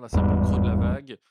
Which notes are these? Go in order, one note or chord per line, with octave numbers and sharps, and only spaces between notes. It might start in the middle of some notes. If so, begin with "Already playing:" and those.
G1 E2 G#2 G3